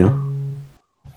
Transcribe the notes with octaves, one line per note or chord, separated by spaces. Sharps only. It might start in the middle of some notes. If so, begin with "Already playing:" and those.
C#3